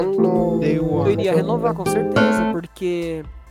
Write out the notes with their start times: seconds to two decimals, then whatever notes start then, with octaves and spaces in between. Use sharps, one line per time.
0.18 E3 A3 F4 G4
0.92 G#2
1.31 A1 E3
1.86 G#2 G4
2.16 A3 C4 C#5 F6 F#6